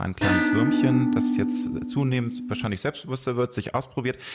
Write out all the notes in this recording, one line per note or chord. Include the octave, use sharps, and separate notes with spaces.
B3 D4 D#4